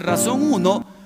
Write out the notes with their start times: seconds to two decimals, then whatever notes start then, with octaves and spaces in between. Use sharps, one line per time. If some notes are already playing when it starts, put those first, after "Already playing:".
0.06 A#2 G3 D4
0.27 A3
0.37 A#3